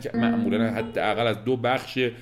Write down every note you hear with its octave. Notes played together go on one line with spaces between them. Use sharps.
A#3
A4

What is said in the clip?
که معمولا حداقل از دو بخش